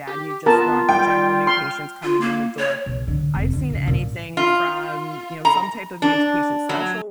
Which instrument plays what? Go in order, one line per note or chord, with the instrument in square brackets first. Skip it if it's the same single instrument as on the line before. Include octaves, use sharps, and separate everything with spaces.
[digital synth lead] G4
[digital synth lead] B3 [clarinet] F4 [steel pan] A#4 A5
[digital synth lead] G3 [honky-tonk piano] G5
[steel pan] C6 [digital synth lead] F6
[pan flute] F4
A#3
C#5
[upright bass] B1
D3
F1
D3
A#2 C#3
A#2
[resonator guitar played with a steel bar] F4
A#5
D4
F#3